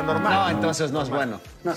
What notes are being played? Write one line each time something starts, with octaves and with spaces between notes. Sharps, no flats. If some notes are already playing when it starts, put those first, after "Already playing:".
Already playing: C#4
G#2
F#2
G#2